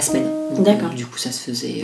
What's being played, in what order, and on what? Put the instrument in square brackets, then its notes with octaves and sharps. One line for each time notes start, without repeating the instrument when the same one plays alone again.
[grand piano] D#4